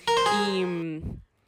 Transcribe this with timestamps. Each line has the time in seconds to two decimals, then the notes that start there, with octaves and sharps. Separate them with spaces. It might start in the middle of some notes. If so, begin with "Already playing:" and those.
0.08 A#4
0.17 C5
0.26 G#4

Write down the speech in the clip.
y mm,